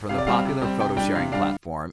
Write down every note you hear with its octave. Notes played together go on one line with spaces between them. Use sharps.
C3 F5
D5
G3 C4 F5
C3
G3 C4
C3 G5
G3 D4 G5
C3 F5
G3 D4 F5